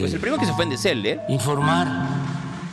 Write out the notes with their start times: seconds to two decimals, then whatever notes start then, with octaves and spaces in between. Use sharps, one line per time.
0.37 A2 F#5 A#5 C#6
1.17 D#5 E5
1.61 G2 C4 C6 G6
1.98 A#1 C#3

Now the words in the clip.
Pues el primero que se ofende es él, ¿eh? Informar